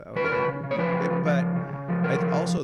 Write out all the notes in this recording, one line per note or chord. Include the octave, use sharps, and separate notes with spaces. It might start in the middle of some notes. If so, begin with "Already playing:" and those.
C#3 B4
A#4
C#3 B4
C#3
C#3
C#5
F3 B4
C#3
F3
F3
C#3
C#3
C#3
F3
C#3 A#4
F3
C#3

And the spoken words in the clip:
okay. Yeah. You- it- but Yeah. I th- also